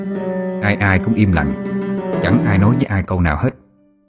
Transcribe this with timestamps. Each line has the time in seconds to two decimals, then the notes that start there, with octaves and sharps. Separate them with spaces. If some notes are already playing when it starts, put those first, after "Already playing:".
Already playing: G3
0.15 F#3
0.86 G3
1.34 G3
1.50 G3
1.65 G3
1.81 G3
1.97 F#3
2.13 E3
2.28 D3
2.52 D3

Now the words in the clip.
Ai ai cũng im lặng. Chẳng ai nói với ai câu nào hết.